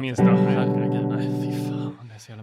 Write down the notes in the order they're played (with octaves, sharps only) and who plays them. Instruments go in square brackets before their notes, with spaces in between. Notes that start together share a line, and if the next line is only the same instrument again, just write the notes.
[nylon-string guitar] B2 D3 F#3 G3